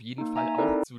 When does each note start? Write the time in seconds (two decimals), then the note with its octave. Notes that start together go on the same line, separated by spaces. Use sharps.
0.18 A#3 D#4
0.36 E5 G#5 A#5
0.58 C4 D#4 E4 A4 A#4 D5